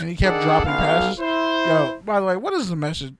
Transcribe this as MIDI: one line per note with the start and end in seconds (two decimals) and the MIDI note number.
0.24 0.63 51
0.24 0.63 62
0.24 0.63 68
0.24 0.63 69
0.24 0.63 74
0.24 0.63 78
0.65 1.10 35
0.65 1.10 77
1.20 1.95 64
1.20 1.95 72